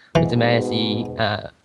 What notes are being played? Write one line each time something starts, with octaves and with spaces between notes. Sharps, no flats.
G#2 B2 E3